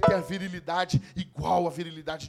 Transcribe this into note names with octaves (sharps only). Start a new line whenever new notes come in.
B4 E5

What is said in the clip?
ter a virilidade igual à virilidade